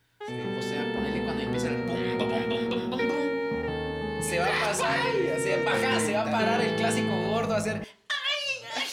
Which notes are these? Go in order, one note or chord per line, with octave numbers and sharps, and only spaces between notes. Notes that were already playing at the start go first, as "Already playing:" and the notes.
G#4
B2 A4
G3
B2
A#3
C#2
B2
B2
B2
B4
A#3 A#4
F#3
F#3
A2
F#3
A#3
F#3
F#3
C#4 A#4
C#4
C#4
D#2
A#4
D#3 A4
C#4
G#3
D#3
F#3
B3
F#3
C#3
B3 A#4
C#3
C#3
B3
A2
A2
A2
A2
G3 A4
E3
A2
A2
E3
A1
G#2